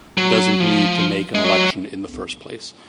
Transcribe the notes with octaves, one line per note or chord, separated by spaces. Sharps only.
F#3
F3
G#3
F#3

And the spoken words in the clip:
doesn't need to make an election in the first place.